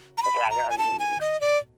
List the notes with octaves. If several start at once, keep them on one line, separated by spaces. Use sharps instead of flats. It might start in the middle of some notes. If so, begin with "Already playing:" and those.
A#5
B5
A#5
G#5
A5
G#5
D#5
D5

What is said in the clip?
o sea,